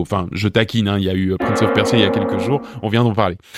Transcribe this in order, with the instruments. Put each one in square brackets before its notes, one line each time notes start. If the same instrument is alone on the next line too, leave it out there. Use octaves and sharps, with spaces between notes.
[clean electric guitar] A3 A#3 C4 C#4 F4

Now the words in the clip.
Enfin, je taquine. Hein, il y a eu euh, Prince of Persia il y a quelques jours. On vient d'en parler.